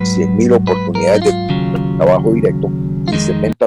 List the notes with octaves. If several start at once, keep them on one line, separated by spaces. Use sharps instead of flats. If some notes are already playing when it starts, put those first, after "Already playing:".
Already playing: G#2 F#3 B4
B4
A#4
D#4
F4
D#2 C#3 F#3
F4
F2 D#3 G#3 D#4